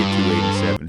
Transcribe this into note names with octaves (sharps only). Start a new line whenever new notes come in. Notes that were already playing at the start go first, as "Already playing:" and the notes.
Already playing: G2
F4
A4
A4
C5